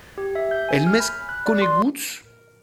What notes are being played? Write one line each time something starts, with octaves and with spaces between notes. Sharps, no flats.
G4
E5
G6
G#5
F6
B5
F#6
D5
C6